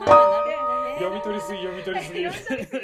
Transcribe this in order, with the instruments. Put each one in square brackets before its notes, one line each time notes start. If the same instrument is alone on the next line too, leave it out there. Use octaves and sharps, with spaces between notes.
[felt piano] D5 A#5 D#6